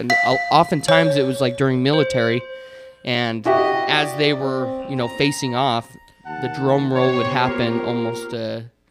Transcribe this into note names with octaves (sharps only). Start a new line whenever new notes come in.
F5 B6
C#5
C5
E4 F#4 G4 D#5
D5
C4
A#5
D#2 F#5 A5
B3 G4 C5 C#5
A#2 A#4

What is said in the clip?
And oftentimes it was like during military, and as they were, you know, facing off, the drum roll would happen almost to